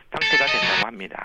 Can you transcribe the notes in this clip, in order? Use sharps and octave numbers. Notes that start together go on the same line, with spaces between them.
A4
D#5
F#3 A#3